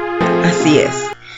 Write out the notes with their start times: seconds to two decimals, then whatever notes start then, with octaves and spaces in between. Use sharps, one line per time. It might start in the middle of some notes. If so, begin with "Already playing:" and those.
Already playing: F4 G#4
0.21 F3 A3 C4
0.60 C3 G#4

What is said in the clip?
Así es.